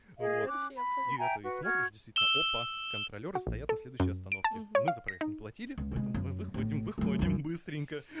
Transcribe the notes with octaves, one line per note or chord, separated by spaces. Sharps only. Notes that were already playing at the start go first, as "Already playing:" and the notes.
G#4 D#5 F5
C#4 D6 F#6
B5
E5 G5 G#5 A#5
F#4 B4
F#4 F6 G#6
E6 E7 G7
F#4
A#1
A4
F#2
D7
A5
C#5
F5
A#6
D#4
C#2
C3 G#3
F#2
A1 A2
F#2 A3
C#2 F#2